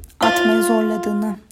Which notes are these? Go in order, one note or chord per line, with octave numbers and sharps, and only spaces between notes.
F4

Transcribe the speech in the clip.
atmaya zorladığını